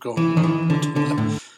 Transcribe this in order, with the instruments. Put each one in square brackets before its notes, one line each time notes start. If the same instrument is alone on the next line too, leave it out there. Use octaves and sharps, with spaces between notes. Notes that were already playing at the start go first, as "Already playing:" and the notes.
[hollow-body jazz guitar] E3
D#3
E3
D3
D3
A2